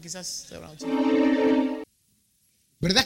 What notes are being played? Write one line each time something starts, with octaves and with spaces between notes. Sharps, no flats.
C4 C#4 D#4 A4 D5 A#5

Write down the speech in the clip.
quizás estoy hablando. ¿Verdad